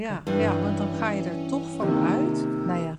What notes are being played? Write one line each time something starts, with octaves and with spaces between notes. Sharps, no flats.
G2 E3 C#4
C3 D#3 A#3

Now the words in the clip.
Ja, ja, want dan ga je er toch van uit Nou ja.